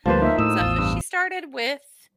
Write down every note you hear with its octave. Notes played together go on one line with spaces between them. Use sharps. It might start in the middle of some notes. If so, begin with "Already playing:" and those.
D2 F3 G3 A#3 D4 B4 C5 A5
A#3 D#4 F4 E5
A2 D#6 E6
A1 E2
G2